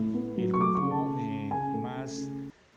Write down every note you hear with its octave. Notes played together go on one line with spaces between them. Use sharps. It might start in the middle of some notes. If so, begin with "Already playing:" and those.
Already playing: A2
B3
F#3
C#6
A3 D6
C#6
C#3
A5
C#3
C#3
C#3 G#5
A3
C#3
C#3